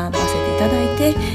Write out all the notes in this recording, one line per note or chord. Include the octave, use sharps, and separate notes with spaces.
E4 G#4 C#5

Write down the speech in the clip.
ばせていただいて、